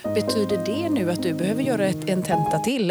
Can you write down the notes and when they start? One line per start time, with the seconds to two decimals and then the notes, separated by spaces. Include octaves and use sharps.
0.04 G#2 D#5
0.27 C4 C5
0.50 F3 D#5
0.73 G#2
0.96 D#4
1.19 C4
1.40 D#3
1.64 C3
1.86 D#3
2.09 D#4
2.32 G#3 G#5
2.46 G#5